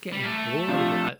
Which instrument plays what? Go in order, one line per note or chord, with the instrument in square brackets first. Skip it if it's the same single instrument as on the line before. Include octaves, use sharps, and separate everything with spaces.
[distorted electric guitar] G3
A3
[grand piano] C3 F3 D4 F4